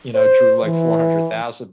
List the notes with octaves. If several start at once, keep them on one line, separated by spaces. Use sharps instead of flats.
C5
E3